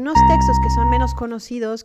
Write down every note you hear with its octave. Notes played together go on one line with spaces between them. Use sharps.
C2 A#5